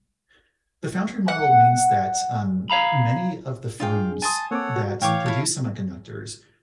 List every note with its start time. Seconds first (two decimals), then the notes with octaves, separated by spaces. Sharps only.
1.28 F#5
2.70 C#5 F5 A#5 B5
3.80 D4 F4 G#4 F5 G5
4.22 G#5 A5 C6 D#6
4.51 A#3 C4 A4 C#5 F#5 D6
4.76 F#4
5.02 A2 E3 C#5 F5 G5 C#6 D6
5.26 E4 A4